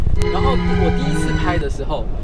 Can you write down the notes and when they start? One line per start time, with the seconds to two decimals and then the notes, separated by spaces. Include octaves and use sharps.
0.14 F3 G#4 B5 C7
0.56 G#4 F#5 G5
0.95 D#3 B5 F#6 B6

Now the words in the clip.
然后第我第一次拍的时候，